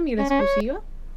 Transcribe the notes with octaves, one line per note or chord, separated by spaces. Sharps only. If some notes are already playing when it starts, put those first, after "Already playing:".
C#4
C#4
C#5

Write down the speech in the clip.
mi exclusiva?